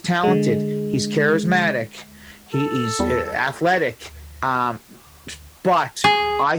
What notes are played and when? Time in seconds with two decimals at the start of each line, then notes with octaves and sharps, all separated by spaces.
0.24 D3 G#3
2.53 A4
2.99 E2 G3
6.04 G#4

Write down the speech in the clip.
talented. He's charismatic. He, he's uh, athletic. Um, but I